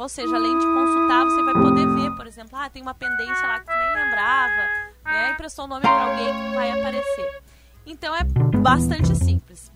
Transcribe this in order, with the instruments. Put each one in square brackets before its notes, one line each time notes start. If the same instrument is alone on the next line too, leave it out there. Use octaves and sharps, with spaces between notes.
[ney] E4 [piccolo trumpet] D#6
[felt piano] F2 A2 C3
[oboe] F#5
F#4
E5
G#4
D#4
[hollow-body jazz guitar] A3 F5 A#5 [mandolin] C#4 G5 C6 [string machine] C#5
[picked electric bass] C2
B2 D3
G1 G2 G#3 B3
D#1 E3 B3
F1 C2 E3
F2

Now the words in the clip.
Ou seja, além de consultar, você vai poder ver, por exemplo, ah, tem uma pendência lá que tu nem lembrava, né? Emprestou o nome para alguém, vai aparecer. Então é bastante simples.